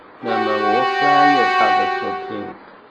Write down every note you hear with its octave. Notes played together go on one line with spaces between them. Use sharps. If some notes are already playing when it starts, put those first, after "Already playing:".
F#4 G4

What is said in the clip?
那么我翻译他的作品，